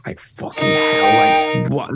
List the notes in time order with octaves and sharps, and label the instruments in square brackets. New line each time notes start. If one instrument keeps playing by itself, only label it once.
[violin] D#4 A#4
[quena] G5